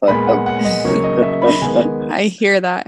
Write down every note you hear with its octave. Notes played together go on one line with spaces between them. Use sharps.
A#2 G#3 B3 B5
F#5
F#5
D#5
C#3 F#3 A#3 C#5
D#5
E5
B5
D#3 G#3 B3 G#5